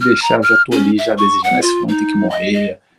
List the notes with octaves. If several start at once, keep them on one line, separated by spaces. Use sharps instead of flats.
F6
A#5
F6
C#4
E5
C#6
F#5
F4
D#4
D#5
D#5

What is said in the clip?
deixar, eu já estou ali, já desejando, esse fulano tem que morrer,